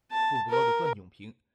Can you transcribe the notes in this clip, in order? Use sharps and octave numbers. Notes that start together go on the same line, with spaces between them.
A5
A#4